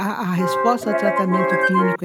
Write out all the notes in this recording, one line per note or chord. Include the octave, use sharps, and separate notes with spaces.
C#4 G4 C5
C#4 F4 C5 E5
E5
E5
C6
C#4 E4 G4 C5 C6
C#6
G#6
G6
C#4 F4 A#4 C6